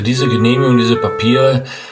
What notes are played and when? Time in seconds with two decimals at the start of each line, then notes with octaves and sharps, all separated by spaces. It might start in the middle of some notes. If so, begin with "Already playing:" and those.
0.16 F#4
0.55 F#4
0.94 A4
1.34 A4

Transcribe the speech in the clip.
diese Genehmigung, diese Papiere,